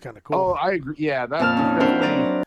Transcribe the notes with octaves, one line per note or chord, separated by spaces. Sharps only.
F2 A#2 A5 F6
C#4 D#4
C4 D4 E4 F#4 A#4 C5
F#3 F#4 D5 A#5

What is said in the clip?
kind of cool. Oh, I agree. Yeah, that it's definitely